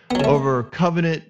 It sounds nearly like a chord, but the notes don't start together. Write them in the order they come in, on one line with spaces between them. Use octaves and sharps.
B3 F#3 C#3 A3